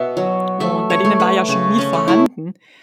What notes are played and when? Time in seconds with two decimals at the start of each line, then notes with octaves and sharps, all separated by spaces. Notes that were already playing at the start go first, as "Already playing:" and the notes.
Already playing: B2 F#4 E5
0.17 F#3
0.60 A3 E5
0.90 C#5
1.05 A3
1.20 B4
1.49 C#3 C#4
1.78 C#4
1.93 A3
2.08 E4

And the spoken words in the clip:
Und bei denen war ja schon Need vorhanden.